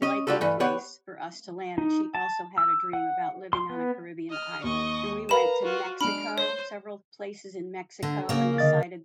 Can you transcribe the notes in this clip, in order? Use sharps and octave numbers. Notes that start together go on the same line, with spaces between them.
C#4 D#5
G3 D4 F4 F#4 A4
G2 E3 A3
B3 G4 C#5 F#5
D#4
A5
E6
F#5
C6
B3
D#5 F6
D#2 D#5 C#6
A#4 B4 F5 A#5 B5 E7
F4 F#4
G#3 D4 B5 F6 D7
C5 C#5
D3
C#3 A#3
D3 D#5 A6